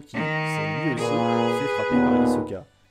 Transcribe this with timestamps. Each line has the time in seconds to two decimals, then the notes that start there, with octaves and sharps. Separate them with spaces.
0.14 D#3
1.00 A#2 G#4 B4
1.90 D#2 A#2 B3